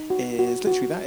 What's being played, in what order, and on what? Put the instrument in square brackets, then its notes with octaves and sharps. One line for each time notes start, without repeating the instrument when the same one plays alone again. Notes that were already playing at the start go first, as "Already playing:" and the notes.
Already playing: [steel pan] D#4
F#4
F#4
F#4